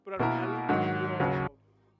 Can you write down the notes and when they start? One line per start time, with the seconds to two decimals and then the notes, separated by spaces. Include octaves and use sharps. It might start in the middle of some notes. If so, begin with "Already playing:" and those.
0.19 B2 A#3 E4 A#4
0.69 G#2 D#3 F#3
1.20 D#2 C#3 F#3